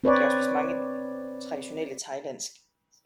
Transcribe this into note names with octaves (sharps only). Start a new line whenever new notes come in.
C4 B4 C#5 D5